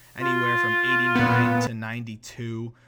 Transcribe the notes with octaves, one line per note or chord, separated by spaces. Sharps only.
F4
A#2 B3